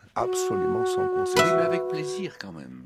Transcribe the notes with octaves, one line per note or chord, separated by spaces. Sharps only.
F#4
B4 E5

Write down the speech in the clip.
absolument sans concession. Oui, mais avec plaisir quand même.